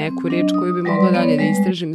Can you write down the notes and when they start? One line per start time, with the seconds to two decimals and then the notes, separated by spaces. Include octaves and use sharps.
0.07 C4
0.28 F#3 D4 D#5
0.54 D#6
0.85 F#3 G3 B4 D5 C6
1.14 B3 C#5 D5
1.38 G3 G#3 B4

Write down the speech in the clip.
neku reč koju bi mogla dalje da istražim.